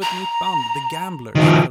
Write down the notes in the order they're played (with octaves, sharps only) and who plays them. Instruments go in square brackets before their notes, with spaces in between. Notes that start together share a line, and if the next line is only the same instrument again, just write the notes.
[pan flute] A#5
[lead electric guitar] D#3 F3